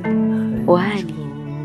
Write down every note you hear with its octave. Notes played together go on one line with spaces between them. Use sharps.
D#3 A3 A4